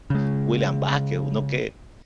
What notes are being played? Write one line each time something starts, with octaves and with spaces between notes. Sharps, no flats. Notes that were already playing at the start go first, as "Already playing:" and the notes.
C#3 G#3